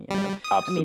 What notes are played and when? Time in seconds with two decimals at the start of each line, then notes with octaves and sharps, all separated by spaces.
0.11 G3
0.44 D#6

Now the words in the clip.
You know, Absolutely.